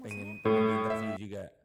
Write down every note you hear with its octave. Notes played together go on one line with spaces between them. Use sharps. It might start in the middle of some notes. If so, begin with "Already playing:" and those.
D#7
A2
E5